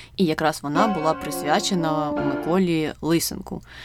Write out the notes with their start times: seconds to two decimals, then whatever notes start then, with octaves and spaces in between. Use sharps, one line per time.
0.75 C#4 C5 F#5
1.31 F3
1.77 D4
2.16 D2 F4 F6